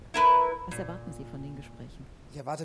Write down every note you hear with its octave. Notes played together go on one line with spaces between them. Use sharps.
E4 A#4 B4
A#2